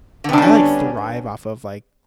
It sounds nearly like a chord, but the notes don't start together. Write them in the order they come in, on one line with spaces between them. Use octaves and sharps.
D3 B3 D4 G3 C#4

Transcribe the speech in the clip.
I like thrive off of like